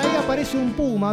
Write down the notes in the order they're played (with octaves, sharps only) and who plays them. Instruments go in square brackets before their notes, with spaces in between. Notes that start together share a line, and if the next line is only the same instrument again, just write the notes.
[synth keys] G#3 A#3 C#4 [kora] E4 A#4 [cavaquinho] C5